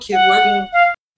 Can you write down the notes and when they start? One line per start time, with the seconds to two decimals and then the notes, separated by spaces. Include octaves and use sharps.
0.13 F#5
0.73 F5